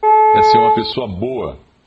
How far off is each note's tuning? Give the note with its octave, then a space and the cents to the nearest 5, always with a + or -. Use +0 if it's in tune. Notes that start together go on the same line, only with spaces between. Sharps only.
A4 -30